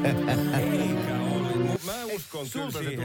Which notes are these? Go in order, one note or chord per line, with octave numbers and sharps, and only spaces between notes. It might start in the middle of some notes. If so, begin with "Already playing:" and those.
Already playing: D3 F3 D4
D3 F#3
A#2 F#3 D#4
B2 F#3 F4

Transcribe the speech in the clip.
Eikä oli. Mä uskon kyllä sulta se siihen.